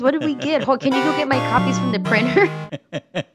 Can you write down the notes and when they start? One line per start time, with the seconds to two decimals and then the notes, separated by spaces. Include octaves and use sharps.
0.21 B2
0.92 C4 F#4 G4 A#4 F#5 G5 B5
1.33 A#2 A3 D4 G4 D#5 F5 G#5 C#6
1.58 F#3
2.05 D#3 F4 A#4 E5
2.43 G#3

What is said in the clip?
What did we get? Hold, can you go get my copies from the printer?"